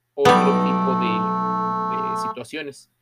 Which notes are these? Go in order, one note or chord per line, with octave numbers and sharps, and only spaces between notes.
B1 G3 A3 B3 D#4 D6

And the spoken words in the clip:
otro tipo de, de situaciones.